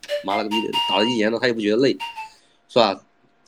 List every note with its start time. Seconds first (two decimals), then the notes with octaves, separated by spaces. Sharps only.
0.09 D5
0.30 F5
0.51 A#5
0.73 A#5
2.00 A#5
2.16 A5